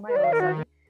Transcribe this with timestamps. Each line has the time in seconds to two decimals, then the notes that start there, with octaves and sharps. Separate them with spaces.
0.08 D#3 B4
0.16 D5
0.24 F5
0.33 A#4
0.40 F#4